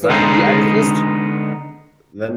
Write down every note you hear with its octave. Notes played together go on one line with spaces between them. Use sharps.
D3 G#3 B3 D4 D#4 C5